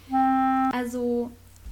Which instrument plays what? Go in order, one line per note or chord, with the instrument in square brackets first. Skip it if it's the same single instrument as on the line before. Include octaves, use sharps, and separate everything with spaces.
[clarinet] C4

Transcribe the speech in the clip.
Also,